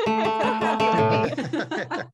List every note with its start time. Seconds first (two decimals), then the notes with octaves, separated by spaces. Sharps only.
0.06 A3
0.25 A3
0.43 A3
0.61 A3
0.80 A3
0.98 A2